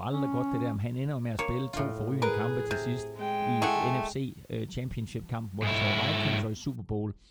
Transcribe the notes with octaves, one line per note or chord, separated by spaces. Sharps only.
C#4
A#3 C#5
A2 F4
G#4 A#4 B4
C3
G#3 G5
A3 E4 G#4 F#5
G#2 E4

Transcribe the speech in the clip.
aldrig godt det der, men han ender med at spille to forrygende kampe til sidst i NFC øh, Championship-kampen, hvor de slår Vikings, og i Super Bowl,